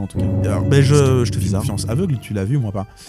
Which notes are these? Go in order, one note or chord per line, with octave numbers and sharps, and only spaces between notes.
D2 G2 A#2 C#4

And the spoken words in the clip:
en tout cas. Alors, ben je, je te fais confiance. Aveugle, tu l'as vu, moi pas.